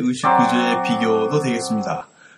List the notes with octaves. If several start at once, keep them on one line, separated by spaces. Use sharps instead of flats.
F#3 C4 D5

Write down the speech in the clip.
의식구조의 비교도 되겠습니다.